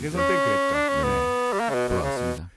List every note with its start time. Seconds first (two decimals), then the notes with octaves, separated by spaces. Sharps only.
0.17 C#4
0.74 D4
0.88 C#4
1.03 B3
1.52 G3
1.60 A#3
1.70 C#3
1.74 B2
1.89 B2
2.03 C#3
2.17 B2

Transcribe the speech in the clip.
대선 땐 그랬죠. 네. 네. 돌아왔습니다.